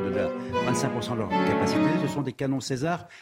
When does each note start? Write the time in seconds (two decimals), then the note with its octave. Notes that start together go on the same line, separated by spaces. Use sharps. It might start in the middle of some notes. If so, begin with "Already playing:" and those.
Already playing: B2 G3 B3
0.13 C5
0.52 A#2 F3 G#3 B4
1.30 D3 F#3 A3 C#4 A4
1.70 D#4